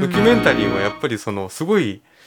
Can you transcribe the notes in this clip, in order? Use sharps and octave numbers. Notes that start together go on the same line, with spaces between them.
A#1 B2 D#4 C#6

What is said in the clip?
ドキュメンタリーはやっぱりそのすごい